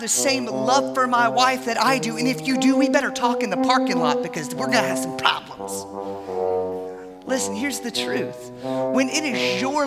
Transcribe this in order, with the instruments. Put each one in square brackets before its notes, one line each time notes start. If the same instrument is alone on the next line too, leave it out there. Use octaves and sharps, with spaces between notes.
[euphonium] B2
C3
C3
D#3
D#3
C4
B3
C4
B3
C3
G2
G2
F#2
G2
B2
C3
B2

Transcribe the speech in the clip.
the same love for my wife that I do. And if you do, we better talk in the parking lot because we're going to have some problems. Listen, here's the truth. When it is your